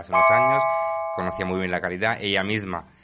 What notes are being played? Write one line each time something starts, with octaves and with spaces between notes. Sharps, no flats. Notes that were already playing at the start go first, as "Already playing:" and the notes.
E5 G#5 C6 D6 C#7